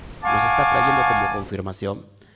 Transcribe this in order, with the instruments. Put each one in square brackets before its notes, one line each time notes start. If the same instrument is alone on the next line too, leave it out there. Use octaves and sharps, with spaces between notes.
[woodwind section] F5 F#5 G#5 A5 C#6 D6